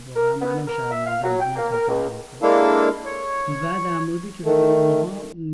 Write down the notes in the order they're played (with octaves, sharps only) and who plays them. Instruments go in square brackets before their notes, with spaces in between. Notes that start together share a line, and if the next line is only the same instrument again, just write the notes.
[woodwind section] A#4
B3
A#4
E5
F5
F#3
G5
A#3
A#4
C#2
[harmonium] G#3 A#3 D4 E4 A4 F5
C#5
D#3 A3